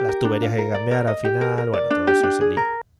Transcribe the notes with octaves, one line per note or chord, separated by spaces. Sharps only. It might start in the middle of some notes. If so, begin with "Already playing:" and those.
Already playing: G4
A#4
D4
F4
A#4
D5
A#4
D#5
G4
A#4
A#4
D5
D4
G4
D4
G#4
A#4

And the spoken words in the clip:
Las tuberías hay que cambiar al final, bueno, todo eso se lía.